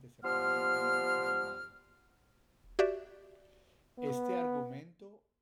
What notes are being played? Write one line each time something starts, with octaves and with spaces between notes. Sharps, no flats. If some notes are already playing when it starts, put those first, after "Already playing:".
F3 G3 B3 C6 F6
F#4 G4 D5 E5
B3